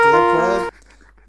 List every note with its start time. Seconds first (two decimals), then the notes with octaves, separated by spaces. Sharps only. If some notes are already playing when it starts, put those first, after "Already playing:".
Already playing: A#4
0.13 F4
0.37 A#3